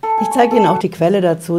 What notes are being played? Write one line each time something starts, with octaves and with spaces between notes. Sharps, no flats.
A4
G#5
C#6
A4
F#4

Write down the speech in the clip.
Ich zeige Ihnen auch die Quelle dazu.